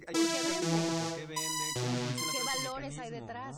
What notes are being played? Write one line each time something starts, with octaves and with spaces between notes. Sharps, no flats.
E4
E3
B5
B2
C6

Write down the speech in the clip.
Hay ¿Por que qué explicarse un vende? poco por qué vende, cómo funciona ¿Qué todo ese valores hay detrás?